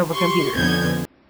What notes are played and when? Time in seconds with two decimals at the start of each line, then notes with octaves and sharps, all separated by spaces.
0.13 G4 C6 C#6
0.54 F2 D3 B3 C#4 G6 G#6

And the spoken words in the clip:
of a computer.